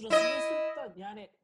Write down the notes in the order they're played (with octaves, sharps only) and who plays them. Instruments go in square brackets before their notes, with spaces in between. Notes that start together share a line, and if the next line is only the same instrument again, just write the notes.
[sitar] E4 D#5